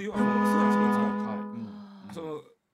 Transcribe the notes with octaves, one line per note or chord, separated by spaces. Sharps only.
G#3 B3